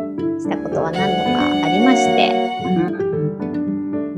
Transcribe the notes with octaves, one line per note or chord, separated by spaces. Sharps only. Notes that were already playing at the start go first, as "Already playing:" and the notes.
D2 G#5
F#5
F#3 A#3 F#4